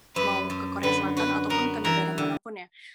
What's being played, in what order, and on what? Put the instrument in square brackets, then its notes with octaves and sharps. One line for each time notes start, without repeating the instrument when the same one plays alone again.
[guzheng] F#2 [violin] B4
[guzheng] F#2
[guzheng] D3 [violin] B4
[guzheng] F#4 [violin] B4
[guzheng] B3 [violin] A#4
[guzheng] E3 [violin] A#4
[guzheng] D3